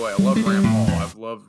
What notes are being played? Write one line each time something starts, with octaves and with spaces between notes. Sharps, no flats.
G3
A3
G3
A2
E2